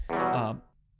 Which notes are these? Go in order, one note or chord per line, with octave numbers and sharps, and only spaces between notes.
E2 B2 F#3 G3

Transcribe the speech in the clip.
um,